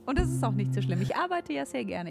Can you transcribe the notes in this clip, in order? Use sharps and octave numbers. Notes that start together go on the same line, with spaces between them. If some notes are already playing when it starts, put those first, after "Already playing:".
C3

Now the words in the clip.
Und es ist auch nicht so schlimm. Ich arbeite ja sehr gerne.